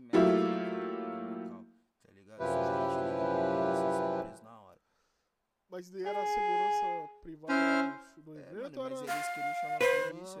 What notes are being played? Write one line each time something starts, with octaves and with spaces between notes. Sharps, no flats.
F#3 A3 A#3 E4 F4 G4
F#2 C3 F3 E4 G4 B4
G#4
C#4 E4 C5 F6
F5
B4 C5